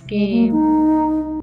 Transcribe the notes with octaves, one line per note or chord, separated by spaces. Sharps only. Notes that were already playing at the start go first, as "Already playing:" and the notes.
G#3
A#3
D#4